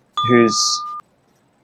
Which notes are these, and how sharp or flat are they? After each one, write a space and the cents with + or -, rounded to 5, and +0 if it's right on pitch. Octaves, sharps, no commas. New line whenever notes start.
D6 +45